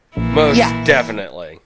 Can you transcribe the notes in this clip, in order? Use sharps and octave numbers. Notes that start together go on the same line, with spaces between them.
A#1 E3 A#3 E4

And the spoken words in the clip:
Most Yes. definitely.